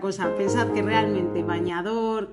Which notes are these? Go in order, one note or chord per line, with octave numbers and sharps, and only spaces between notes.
G#3 C5
G#2 A#4
G#2 G#4
D#3 C5
G#3
G#2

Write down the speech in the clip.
cosa. Pensad que realmente bañador,